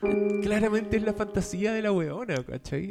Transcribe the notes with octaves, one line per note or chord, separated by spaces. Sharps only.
G#3 G4 D7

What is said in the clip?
Claramente es la fantasía de la weona, ¿cachai?